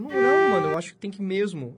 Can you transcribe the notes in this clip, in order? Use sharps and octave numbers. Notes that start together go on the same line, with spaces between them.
G4